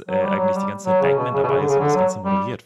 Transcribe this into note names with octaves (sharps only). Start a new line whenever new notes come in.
F#3
G3
F#3
G3
F#3
C#3
B2
C#3
B2
C#3
D3
C#3
D3
F#3
G3